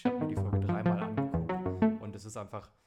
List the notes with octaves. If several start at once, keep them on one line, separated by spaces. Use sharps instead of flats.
B3
D#3
G2
G2
F3
F3
A3
C#3
E2
F#3
F#2
A3